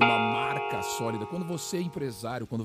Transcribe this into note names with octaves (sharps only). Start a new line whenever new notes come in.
F#4 G#4 A#4 F5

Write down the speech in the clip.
uma marca sólida, quando você é empresário, quando